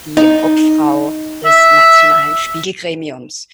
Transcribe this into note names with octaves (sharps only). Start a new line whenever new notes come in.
D#4
E5